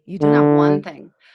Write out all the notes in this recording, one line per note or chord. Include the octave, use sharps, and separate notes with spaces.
D3